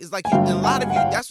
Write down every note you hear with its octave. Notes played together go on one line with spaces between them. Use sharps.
G#5
G1 G2 D3 F#3 F5 G5
F#5 G#5
F#5
F5 G5